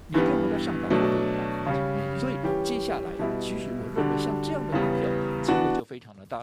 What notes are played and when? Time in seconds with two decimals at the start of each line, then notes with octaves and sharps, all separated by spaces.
0.14 G2 E3 G3 B3
0.90 B2 F#3 A3 D4
1.66 C#3 G3 C#4
2.43 E3 G3 C#4 G4
3.19 B2 G3 B3 E4
3.96 D3 G3 D4 F#4 A4
4.72 E2 C#3 E3 G3 B3
5.48 E3 B3 D4 F#4